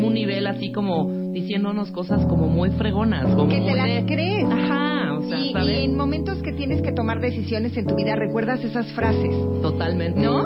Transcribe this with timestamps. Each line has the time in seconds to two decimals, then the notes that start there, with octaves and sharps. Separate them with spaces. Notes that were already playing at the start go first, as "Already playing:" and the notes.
Already playing: B2 G#3 C#4 E4
0.94 F#3 C#4 F#4
2.09 E2 B2 F#3 C#4
3.24 A2 F#3 C#4 G#4
4.39 F#3 B3 D4
5.54 E2 C#3 G#3 B3
6.69 F#2 D3 A3 E4 B4
7.85 D3 A3 E4 G#4 C#5
9.00 F#2 C#3 G#3 B3
10.15 D3 G#3 C#4 G#4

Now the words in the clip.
un nivel así como diciéndonos cosas como muy fregonas. Como Que te muy las de- crees. Ajá, o sea, y, ¿sabes? y en momentos que tienes que tomar decisiones en tu vida, recuerdas esas frases. Totalmente. ¿No?